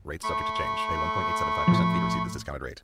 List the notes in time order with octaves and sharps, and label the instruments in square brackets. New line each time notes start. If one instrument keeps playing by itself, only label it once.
[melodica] A3 B5 C#6
[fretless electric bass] A2 F3